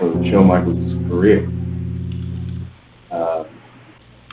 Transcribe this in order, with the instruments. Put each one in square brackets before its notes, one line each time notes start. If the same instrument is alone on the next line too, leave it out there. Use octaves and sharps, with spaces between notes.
[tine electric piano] F2 B2 F3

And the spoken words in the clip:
of Shawn Michaels' career. Um,